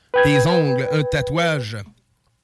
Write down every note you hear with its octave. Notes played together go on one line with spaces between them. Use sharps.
B4 G5 G#6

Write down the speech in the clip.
des ongles, un tatouage.